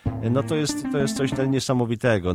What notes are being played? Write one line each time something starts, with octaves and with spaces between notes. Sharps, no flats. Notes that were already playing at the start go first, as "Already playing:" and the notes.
A2 C4
A3
A#3
D4
C4
A3
C4
C3 D4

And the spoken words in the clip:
no to jest, to jest coś niesamowitego.